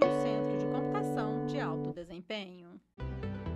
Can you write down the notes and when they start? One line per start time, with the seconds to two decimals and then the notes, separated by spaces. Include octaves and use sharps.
0.02 D3 B3 C#5